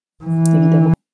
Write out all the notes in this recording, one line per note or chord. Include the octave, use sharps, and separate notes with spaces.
E3